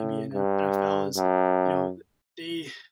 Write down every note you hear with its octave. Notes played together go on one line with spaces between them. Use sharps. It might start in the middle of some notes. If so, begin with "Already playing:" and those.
Already playing: A2
G2
F#2